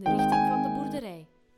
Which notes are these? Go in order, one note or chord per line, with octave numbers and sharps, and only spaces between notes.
D#3 G#3 C4 G5
G5
G#5